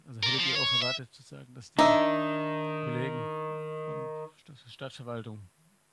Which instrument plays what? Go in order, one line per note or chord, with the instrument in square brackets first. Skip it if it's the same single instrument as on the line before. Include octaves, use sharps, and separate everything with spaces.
[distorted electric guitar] A#4 D5
F3
C#5
E5
[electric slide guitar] D#3 [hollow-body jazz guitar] D4 E5 [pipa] D#4